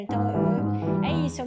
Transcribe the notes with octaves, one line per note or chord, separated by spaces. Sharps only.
G#2
E3 G3
G#2
E3 G3
E2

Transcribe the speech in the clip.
Então, eu, é isso, eu